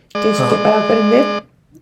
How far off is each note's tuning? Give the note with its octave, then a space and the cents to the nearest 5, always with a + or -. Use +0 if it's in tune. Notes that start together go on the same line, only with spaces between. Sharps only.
G#3 +0 D5 +35